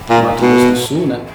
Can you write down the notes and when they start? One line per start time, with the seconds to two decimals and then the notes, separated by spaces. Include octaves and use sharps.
0.10 A#2
0.41 B2